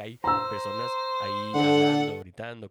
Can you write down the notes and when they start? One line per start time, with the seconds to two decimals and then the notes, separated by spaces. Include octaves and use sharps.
0.24 C5 A#5 E6
1.54 D3 A4 F#5